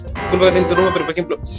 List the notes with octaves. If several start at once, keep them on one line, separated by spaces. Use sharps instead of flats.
B1 F2 G3 G#4
E3 G3 B3 C4
G1 F#4 C6 G6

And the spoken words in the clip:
Disculpa que te interrumpa, pero por ejemplo,